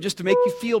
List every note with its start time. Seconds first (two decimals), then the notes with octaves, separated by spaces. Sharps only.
0.29 B4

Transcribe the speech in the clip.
just to make you feel